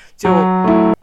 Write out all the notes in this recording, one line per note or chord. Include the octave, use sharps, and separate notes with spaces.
F#3
A3 E4